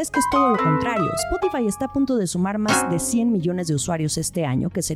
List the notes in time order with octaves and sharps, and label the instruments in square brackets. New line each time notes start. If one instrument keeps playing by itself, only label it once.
[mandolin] B5 C6 G6
F#5 C6 C#6 D#6
C4 A4 B4
E5 D#6
F5
G#5 D6
[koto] C4 C#4 D#4 F#4 C5 G#5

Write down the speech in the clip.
es que es todo lo contrario. Spotify está a punto de sumar más de 100 millones de usuarios este año, que